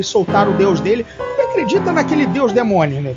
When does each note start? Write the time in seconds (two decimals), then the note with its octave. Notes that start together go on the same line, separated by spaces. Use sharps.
0.28 E2 C3 D#3 G#3 C4
1.19 B4 C#5
1.38 A#4 C5
1.56 A#4 C5
1.74 F1 F2 C3 F#4
2.12 G4
2.48 G4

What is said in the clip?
e soltar o deus dele. Ele acredita naquele deus demônio, né?